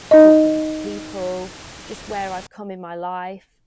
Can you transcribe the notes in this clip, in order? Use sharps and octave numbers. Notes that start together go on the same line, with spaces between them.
D#4 D#5